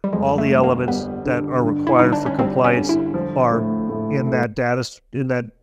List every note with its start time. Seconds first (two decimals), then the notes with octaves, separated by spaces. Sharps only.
0.04 G3
0.13 F2 G#3
0.38 A3
0.51 G1
0.63 A#3
0.88 G3 B3
1.25 D3
1.63 G2
1.87 E4
1.99 G1 D#4
2.12 D4
2.26 C#4
2.38 G3 C4
2.64 C#4
2.76 D3
2.89 E4
3.14 F3
3.51 A2
3.89 A2
4.27 A3